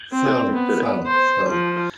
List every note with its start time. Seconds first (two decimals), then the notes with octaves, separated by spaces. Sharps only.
0.13 C4
0.53 B3
1.08 C5
1.50 F3